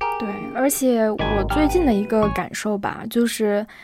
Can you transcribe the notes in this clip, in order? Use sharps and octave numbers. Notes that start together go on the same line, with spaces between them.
G4 G#4 A#4
G#1 C#2 F#2 D#3 D4 B4 G#5
B1 F#3 G4 F6
B4
A1 C#5 G#5 C#6